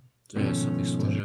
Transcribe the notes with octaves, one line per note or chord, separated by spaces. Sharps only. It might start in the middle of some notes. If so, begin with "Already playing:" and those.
G#2 B2 D#3 F3 A3 C#4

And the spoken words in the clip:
Ja som myslel, takže...